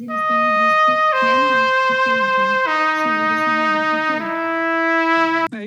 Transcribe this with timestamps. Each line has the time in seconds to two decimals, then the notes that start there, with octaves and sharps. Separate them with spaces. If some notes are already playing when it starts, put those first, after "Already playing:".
0.11 D#5
1.13 C5
2.67 D#4
4.20 E4